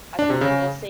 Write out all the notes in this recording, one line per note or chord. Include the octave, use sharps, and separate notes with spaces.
D4
C3
C#3